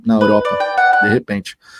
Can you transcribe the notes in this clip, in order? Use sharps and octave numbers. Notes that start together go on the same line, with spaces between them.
B4
D5
G5
F#5
F#6